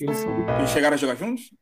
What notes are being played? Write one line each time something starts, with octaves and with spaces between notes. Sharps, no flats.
A3 A4
A2
B1 B4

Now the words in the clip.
Eles, são muito... eles chegaram a jogar juntos?